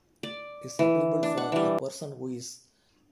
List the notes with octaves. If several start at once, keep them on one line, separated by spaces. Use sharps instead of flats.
D5
E3
D4
F#5
E3 G3